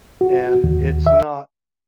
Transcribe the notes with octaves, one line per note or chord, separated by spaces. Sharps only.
F#4
D#2
E5